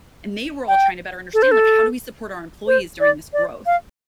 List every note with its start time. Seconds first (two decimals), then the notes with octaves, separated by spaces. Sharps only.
0.68 G5
1.34 A4
1.42 C5
1.51 A4
2.67 C5
3.00 D5
3.33 D5
3.66 F5